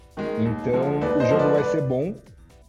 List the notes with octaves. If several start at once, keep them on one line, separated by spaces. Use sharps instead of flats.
D#3 G#3
D#2
D3 F3 G#3
D#2 B4 D5
C5 D#5
D3 F3 G#3
B4 D5
B4 D5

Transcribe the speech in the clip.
Então, o jogo vai ser bom,